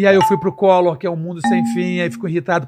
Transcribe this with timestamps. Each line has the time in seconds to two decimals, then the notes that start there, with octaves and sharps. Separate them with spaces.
0.21 A5
1.44 A#3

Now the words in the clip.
E aí eu fui pro Color, que é um mundo sem fim, aí fico irritado